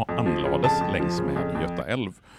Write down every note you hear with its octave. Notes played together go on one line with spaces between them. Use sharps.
F2
F3
C#3
F2 A5
F2
F3
C#3
F2
F2